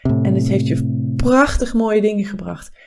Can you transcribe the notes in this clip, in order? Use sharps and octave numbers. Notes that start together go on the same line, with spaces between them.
A2 C3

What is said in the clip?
En het heeft je prachtig mooie dingen gebracht.